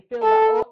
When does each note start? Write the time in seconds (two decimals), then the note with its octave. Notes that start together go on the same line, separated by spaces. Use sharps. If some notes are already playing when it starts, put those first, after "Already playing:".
0.23 A4